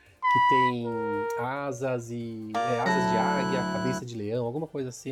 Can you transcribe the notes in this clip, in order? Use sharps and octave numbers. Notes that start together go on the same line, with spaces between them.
B5
A#4
A#3 D5 A#5 D6
D2 F#3 E4 A4 A#5 F#6